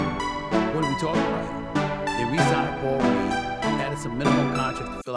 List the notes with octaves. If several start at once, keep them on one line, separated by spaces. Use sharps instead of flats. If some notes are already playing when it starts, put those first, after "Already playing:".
Already playing: E2 D3 G3 D4 C#6
B5
A2 F#3 A3 E4
B5
A2 E3 A3 C#4
D3 G3 D4
A5
C#3 E3 B3 E4 G5
B2 G3 B3 E4
G5
D3 A3 E4 B5
C#3 G3 B3 E4 D6
E6